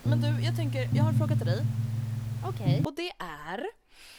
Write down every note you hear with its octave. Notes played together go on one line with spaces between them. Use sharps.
A#2
A2 C3
C3 D#3